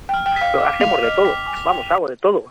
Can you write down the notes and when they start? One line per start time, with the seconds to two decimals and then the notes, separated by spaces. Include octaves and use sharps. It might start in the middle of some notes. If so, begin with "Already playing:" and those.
0.09 G5 F6
0.26 G5
0.36 F5 B6
0.58 F5 D6
0.80 F5 F7
1.03 D#5 F6
1.25 G5 B6
1.46 G#5 D6
1.69 G5 F7